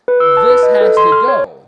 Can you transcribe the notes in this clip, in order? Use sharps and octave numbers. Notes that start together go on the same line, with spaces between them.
B4
E6
A5
B4
D#5
A4
C6
F6
C#5